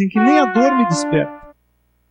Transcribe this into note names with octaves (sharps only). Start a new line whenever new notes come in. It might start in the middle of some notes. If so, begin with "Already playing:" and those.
F#4
F4
D4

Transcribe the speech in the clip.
em que nem a dor me desperta.